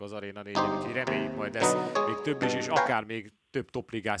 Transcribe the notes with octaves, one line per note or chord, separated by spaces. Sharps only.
G1 D#4 G4 C5
D#2 C3
B2 D3 F#3 D#4 B4 D#5
G#3 G#4 C#5
G2 B2 A5
B4 C#5 F5 G5 G#5 A#5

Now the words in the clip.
az Arena 4-en, úgyhogy reméljük majd lesz még több is, és akár még több topligás